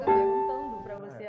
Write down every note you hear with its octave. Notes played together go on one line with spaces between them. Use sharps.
G4 A5